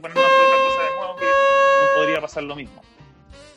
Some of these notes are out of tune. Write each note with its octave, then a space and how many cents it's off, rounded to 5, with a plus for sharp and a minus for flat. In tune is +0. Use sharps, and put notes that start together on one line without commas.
C5 +30
C#5 -15